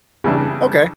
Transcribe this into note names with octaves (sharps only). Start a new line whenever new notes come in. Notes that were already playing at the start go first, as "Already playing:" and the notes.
C#3 E3 G3 D4